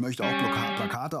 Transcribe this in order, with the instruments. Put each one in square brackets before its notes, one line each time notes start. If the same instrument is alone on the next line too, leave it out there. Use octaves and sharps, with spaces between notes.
[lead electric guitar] G3 [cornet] C#4